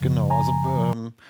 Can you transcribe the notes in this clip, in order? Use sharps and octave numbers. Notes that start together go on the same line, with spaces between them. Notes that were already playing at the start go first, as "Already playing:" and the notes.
Already playing: F#2 C#3 F3
G#5 A#5
C3 F3